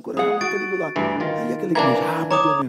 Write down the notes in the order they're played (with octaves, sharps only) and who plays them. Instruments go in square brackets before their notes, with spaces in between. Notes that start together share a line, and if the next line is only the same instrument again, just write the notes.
[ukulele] G#4 F#5
[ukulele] F#4 [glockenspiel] A6 D7
[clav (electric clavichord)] D2 G2 E3
D#3 F4
[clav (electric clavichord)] E3 A#3 D4 [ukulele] A#4 [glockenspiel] G#6
[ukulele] C#5 [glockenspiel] A#5 D6 D#6